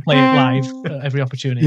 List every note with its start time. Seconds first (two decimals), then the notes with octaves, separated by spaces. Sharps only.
0.13 C4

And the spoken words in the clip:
play it live at every opportunity.